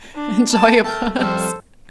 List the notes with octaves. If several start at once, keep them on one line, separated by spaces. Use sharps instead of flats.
D4
A5
A3 A#4 G5 A5
C2 F2 G3 A4 C5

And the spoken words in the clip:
enjoyable ist.